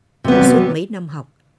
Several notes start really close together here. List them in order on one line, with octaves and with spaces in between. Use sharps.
C3 B3 G3 F#3